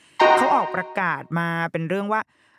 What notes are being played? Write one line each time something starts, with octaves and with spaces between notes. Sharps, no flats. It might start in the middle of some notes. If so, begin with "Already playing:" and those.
F#4 D#5 G5 A#5 C6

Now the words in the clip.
เขาออกประกาศมาเป็นเรื่องว่า